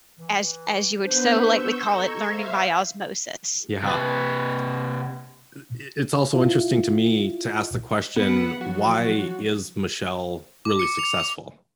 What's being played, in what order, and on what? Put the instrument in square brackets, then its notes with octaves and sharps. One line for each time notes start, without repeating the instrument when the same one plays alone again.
[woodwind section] E3
[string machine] B3 B4 [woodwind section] D4 C5
[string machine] C#6 E6 G6
[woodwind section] A4 D#5 A#5 [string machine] C#6 G#6
[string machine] C5 E5 F5
[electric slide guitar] C3 B4
[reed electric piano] E4 F4
[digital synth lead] B3 [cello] B4 F#5
[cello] F3 F#3 [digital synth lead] F#4
[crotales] D6
C#7
F7
D6